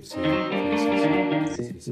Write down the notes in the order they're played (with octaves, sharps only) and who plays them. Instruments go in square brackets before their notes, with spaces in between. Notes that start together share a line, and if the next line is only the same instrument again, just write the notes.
[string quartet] C4 D#4
[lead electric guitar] D#3
F#3
[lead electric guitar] G3 [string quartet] A#3 D4
[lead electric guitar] A3
G3
D#3
F#3
D#3